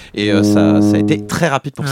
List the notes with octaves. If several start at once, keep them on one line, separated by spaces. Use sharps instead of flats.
G#2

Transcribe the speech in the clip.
Et euh, ça, ça a été très rapide pour Ouais.